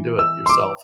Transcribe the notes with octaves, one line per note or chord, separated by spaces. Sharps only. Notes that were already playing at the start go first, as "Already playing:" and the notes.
Already playing: E3
E6
C6
D6